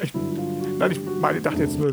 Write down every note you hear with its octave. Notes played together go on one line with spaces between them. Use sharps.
G2 D3 F#3 E4
E4
F4
F#4
G4
F#4
D#4
E1 D2 C3 D4